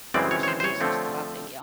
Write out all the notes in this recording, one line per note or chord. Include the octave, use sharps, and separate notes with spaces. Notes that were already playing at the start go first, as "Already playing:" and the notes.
F#2 C#3 E3 G#3 C4 D5
C#5
C#5
C5
C5
C#5
D3 F3 A3 C4